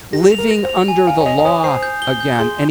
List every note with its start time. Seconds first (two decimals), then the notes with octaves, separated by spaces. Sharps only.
0.12 G4 A#6
0.32 F7
0.38 A#4
0.51 A#6
0.63 C5
0.69 F7
0.88 G#5
1.07 F5 G#5
1.20 C#5
1.26 D#5 F7
1.39 D#5
1.45 C#5 D#6
1.64 C5 C7
1.83 G6
2.02 G7
2.20 G6
2.39 G#4 C6